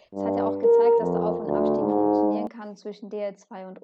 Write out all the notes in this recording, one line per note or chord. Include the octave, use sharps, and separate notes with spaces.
G2
A#4
F2
D2
G#2